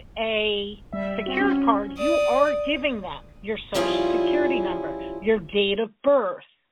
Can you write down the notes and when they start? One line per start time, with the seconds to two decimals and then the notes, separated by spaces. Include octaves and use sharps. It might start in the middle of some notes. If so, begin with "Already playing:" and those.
0.93 G3 E5
1.26 C4 F#4
1.40 C#4
1.97 D5 D#6
3.74 F3 G3 C#4 E4 F4 G#4